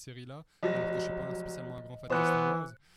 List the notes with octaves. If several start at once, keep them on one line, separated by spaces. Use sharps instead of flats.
F1 F#3 D#5 A#6
E3 B3 C5 F#6 C#7